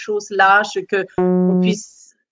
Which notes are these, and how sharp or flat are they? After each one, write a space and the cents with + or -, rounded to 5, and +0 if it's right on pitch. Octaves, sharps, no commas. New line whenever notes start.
F#3 -30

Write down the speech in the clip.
chose lâche, que qu'on puisse